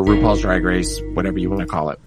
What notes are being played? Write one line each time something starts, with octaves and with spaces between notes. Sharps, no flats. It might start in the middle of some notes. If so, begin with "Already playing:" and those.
G1 D#4 A#4 B6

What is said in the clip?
RuPaul's Drag Race, whatever you want to call it,